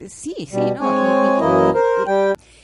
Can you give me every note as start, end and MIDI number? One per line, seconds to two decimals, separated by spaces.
0.53 0.72 47
0.53 0.72 55
0.81 1.39 56
0.81 1.39 60
0.81 1.39 73
0.81 1.39 80
1.40 1.70 42
1.40 1.70 52
1.40 1.70 58
1.40 1.70 64
1.40 1.70 75
1.74 2.03 70
1.74 2.03 72
2.07 2.32 55
2.07 2.32 79